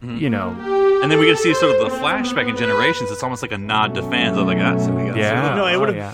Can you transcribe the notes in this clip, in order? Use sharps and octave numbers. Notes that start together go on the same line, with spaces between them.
A#3
G4
A4
C5
C4
B3
B4
B2 F#3 A3 C#4